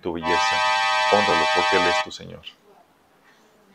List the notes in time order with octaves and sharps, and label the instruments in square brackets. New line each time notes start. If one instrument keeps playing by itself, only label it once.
[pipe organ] D#5 G5 A5 B5 C#6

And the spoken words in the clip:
tu belleza, honralo porque Él es tu Señor.